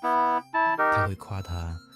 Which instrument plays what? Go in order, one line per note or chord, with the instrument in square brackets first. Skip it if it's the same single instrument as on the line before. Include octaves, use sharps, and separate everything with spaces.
[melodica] B3 E4
E4 A5
D#4 G4 A#4